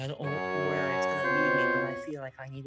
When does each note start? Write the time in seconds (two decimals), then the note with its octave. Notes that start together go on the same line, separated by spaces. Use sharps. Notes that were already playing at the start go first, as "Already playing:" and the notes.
0.24 F#2 C#5
1.24 B2 C4 F4 C5